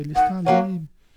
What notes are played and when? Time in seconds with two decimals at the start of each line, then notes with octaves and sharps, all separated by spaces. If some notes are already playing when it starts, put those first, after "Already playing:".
0.16 D#3 F#5
0.46 F#3 A#3 C#4 F#5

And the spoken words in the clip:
Ele está ali,